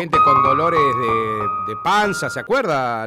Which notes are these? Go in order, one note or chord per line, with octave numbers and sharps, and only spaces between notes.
D#6
C6
C#6
D6
C#6
D6
D#6
F6